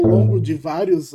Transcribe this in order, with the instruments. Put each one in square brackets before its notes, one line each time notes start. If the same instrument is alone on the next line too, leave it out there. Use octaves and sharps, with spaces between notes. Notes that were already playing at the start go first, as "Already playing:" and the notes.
[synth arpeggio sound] A2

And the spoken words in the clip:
longo de vários